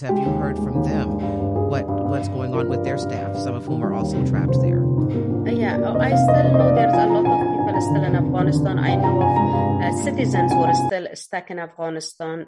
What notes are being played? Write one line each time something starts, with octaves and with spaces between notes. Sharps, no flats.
G#3 G4
D#2
G#3
G#3
D#2
G#3
G2
G2
G2
G2 G#4
G2
G2
G2
G2
G2
F3 A#4
G2
G2
G2
G2
G2
G2
D#3
G3
D#2
F1
D3
F1 C5
F3
D3
G#2
A#3
A#1
A#3 A#4
A#3
D5
A#3
F1 D#5
F1 F5
F1 D#5
F1 D#5
D#5
F1 D5
F1 F5
F3 G#5
F3 A#5
A#1 G#5
A#1 G#5
G#2 G#5
A#1 A#5
D3
F1
F1
D3
D3
F1
G2 G5
F3 A#5
G2 G#5
G#3 A#5
G2
G2
A#2
G#3
C2
A#2 G#5
C2 G#5
G#5